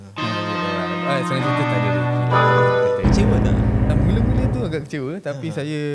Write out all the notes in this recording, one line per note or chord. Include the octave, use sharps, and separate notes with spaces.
F3 D#4 C5
B2 D4
G3 G#3 A4 B4 D#6
F1 A#1 G#2 C3